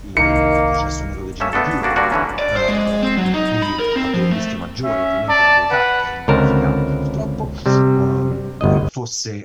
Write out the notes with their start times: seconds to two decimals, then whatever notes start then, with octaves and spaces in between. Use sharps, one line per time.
0.17 C2 D#3 A#3 C#7
1.40 A3 A#3 C#4 E5
1.53 A3 B3 D4 A4
1.83 A#3 D4 F#4
1.96 G2 D3 A#3 D4 F#4 A#4
2.12 D3 E3 C#4
2.39 D5
2.56 C5
2.69 G#3
3.02 C4
3.18 F#3
3.34 D#4
3.62 B5
3.79 A#4
3.96 C4
4.14 F3
4.32 A3
4.84 C#4 E5
5.29 D5 A5
5.71 B4 F#5
6.28 C#2 D3 C4 A#4 F#5 A5
7.66 C3 G3
8.61 G1 D2 D#5